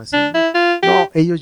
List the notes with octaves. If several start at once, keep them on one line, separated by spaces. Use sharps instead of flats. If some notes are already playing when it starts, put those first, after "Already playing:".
D4
E4
F4
G4